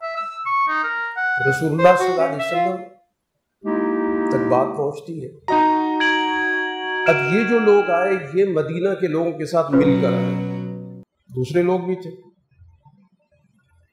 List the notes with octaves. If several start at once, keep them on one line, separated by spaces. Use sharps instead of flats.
E5
E6
C#6
D#4
A#4
F#5
F#5
C5
F#4
C#4
E5
F4
G#3 A#3 D#4 E4 G4
D#4 F#4 D#5 A#5
G#6 D7 F#7
F6 D7 E7
B2 F#3 C#4 F4 B4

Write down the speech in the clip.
رسول اللہ صلی اللہ علیہ وسلم تک بات پہنچتی ہے۔ اب یہ جو لوگ آئے، یہ مدینہ کے لوگوں کے ساتھ مل کر آئے۔ دوسرے لوگ بھی تھے۔